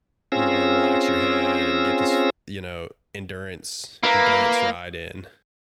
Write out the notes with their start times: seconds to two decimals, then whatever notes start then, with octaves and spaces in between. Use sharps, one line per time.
0.32 C4 C#4 F4 G#4 E6 A#6
4.04 A#3 E4 B4 A#5